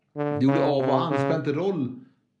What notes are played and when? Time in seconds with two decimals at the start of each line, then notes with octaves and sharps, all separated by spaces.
0.16 D3
0.48 C#3
0.80 C3
1.10 C#3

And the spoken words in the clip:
det gjorde av och an, det spelade inte roll.